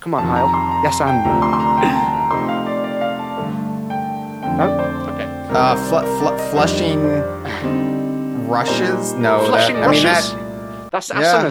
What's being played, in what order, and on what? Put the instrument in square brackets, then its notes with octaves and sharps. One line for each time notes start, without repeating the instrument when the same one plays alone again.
[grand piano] F2 C3 D#3 [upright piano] A5
[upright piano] A#5
C6
A#5
G5
[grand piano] D2 C3 F3 A3 D4 [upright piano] A#5
[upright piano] C6
C6
A#5
G5
A#5
A5
A#5
[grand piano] C3 F3 A3 D#4 [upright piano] C6
[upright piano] F5
D5
D5
F5
A5
[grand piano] G2 D3 A3
[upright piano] G5
[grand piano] F2 D3 A3 C4 [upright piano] G5
[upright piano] D5
C5
[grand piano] C2 C3 D#3 [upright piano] A#4
[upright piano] C5
D5
A#4
D5
D5
D#5
[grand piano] F2 D#3 G3 D4 [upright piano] C5
[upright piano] D5
C5
D5
[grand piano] D3 G3 C4 D#4
[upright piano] A#4
[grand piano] A#2 G3 A#3 D#4 [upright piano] C5
[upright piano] A#4
C5
D#5
[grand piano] C2 A#2 A3 [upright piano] D5